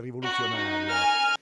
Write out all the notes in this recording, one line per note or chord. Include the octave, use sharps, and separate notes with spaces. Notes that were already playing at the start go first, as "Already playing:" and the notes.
F#4
D#4
G#5 F6